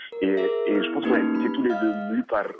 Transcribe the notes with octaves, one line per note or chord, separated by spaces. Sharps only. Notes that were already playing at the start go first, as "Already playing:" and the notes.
A#4
G#4 A#4 E5
B3 E4
A3 A#3 C#4 D#4 G4 B4
B5
D#5 F5 F6